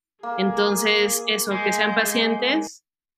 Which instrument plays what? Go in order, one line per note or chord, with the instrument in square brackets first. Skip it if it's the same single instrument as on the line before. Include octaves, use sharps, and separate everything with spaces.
[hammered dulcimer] A#3 [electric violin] G#4
[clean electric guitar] G#3 [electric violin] G#4 G6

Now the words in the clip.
Entonces, eso, que sean pacientes,